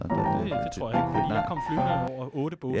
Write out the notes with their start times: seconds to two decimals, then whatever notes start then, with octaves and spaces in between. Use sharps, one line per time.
0.10 A2 E3 G3 A#5
0.18 A5
0.24 G5 A#5
0.51 D5 F5
0.93 E2 C3 E3 F5 A5
1.14 G5 A#5
1.35 F5 A5
1.56 A#5
1.66 A5
1.77 F2 C3 F3 G5
1.89 F5 A5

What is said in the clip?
Der, det, det, det, tror jeg ikke, det, fordi nej. jeg kom flyvende over otte båse.